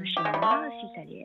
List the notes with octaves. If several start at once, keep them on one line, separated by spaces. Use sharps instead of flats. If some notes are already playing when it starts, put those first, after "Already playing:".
G4
G#3
G3
A3
A#3